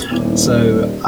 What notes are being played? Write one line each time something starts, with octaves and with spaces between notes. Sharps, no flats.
D#1 B3 E4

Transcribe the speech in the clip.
So